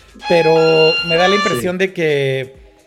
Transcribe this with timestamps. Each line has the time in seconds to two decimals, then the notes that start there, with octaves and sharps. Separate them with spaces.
0.23 G#5
0.58 F6
1.18 D5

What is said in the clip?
pero me da la impresión de que,